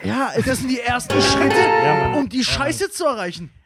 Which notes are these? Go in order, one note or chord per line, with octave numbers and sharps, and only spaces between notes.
G#2 C#4 G4 C#5 G#5 F6
F4 G#4 A4 A#5
F#3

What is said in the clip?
Ja, das sind die ersten Schritte, Ja, um die Ja, Scheiße zu erreichen.